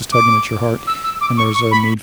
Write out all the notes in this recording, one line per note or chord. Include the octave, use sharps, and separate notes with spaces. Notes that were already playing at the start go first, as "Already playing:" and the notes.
D6
E6
E6
D6
C#6
C#6
B5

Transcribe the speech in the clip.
is tugging at your heart and there's a need